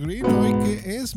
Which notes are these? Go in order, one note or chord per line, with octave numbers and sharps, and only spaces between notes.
G#2 B2 B3